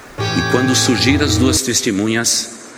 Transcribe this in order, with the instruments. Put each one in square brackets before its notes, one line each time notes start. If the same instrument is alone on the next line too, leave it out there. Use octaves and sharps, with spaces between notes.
[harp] A2 [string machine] E3 G#5 D6 [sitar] C#4 G4
[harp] F2 D6 [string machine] D#4 A#4 E5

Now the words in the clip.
E quando surgir as duas testemunhas,